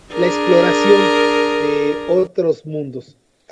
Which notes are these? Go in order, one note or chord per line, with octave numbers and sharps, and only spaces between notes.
D4 G#4 A#4